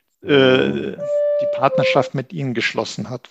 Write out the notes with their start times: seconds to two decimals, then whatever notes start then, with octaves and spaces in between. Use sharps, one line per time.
0.24 G2
0.99 D5
1.69 C5